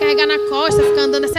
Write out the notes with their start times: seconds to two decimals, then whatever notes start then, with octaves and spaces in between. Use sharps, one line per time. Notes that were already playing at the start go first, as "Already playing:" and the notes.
Already playing: G#4
0.69 G#4